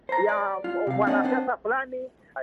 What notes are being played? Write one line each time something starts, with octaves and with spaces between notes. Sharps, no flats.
C5 A#5
D5
F4
C3 F5
C4 D4 G#4 C#5 D#5 F#5
B3 C4 D4 B4 C5